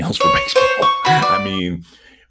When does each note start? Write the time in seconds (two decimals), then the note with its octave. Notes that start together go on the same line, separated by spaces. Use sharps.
0.20 C#5
0.56 C5 C#5
0.82 C#6
1.05 F#4 B5
1.22 D5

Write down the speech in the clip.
else for baseball. I mean,